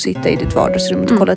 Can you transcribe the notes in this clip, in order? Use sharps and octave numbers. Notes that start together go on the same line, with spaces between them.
C3
E3
F#3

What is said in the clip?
sitta i ditt vardagsrum och kolla